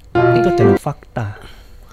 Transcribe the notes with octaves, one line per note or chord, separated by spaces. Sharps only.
B2 F4
G3 B3 E4 G4